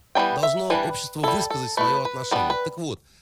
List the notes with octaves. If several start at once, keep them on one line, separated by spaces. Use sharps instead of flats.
E3 G3 B3 D4 G5
E5
E3 G3 D4 B4
G3 E4 A4
A4
A3 E4 B4
B4
G3 B3 D4 D5
B4